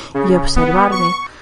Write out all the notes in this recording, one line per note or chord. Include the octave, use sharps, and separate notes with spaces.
C#3
B3
C#6